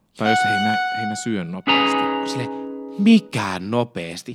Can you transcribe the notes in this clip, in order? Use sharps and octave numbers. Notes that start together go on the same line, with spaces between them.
F#5
C#4 D#4 G#4 B4 G#5 A#5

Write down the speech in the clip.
Tai jos hei mä, hei mä syön nopeasti. Sille mikään nopeasti.